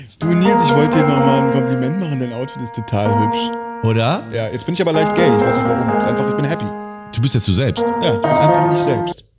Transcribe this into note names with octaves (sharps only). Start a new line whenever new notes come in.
G#3 G#4
A#3 A#4
A#3 A#4
C4 C5
A#3 A#4
A#3 A#4
G#3 G#4
A#3 A#4
C4 C5
A#3 A#4
G#3 G#4
A#3 A#4
D#3 D#4
F3 F4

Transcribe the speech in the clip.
Du Nils, ich wollte dir noch mal ein Kompliment machen, dein Outfit ist total hübsch. Oder? Ja, jetzt bin ich aber leicht gay, ich weiß nicht warum. Ist einfach, ich bin happy. Du bist jetzt du selbst. Ja, ich bin einfach ich selbst.